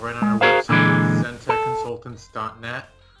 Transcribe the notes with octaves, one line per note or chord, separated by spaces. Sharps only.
G#3
F#4 G#4 A#4 C5 F5
A#2 D3 E3 G#3
A4